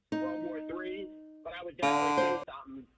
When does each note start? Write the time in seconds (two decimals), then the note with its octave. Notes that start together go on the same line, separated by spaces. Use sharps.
0.12 D#4
1.83 D3 F5
2.17 C5